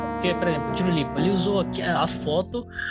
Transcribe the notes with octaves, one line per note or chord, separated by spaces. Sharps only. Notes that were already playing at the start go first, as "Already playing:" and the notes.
Already playing: G#2 A#3
E3 A3
C2
B2 F#3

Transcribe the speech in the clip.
Porque, por exemplo, o Tiro Lipo, ele usou aqui a foto